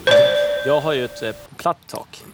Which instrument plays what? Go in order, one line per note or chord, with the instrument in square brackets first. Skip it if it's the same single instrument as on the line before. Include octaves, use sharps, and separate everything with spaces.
[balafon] C5 D5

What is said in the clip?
Liksom. Jag har ju ett eh, platt tak.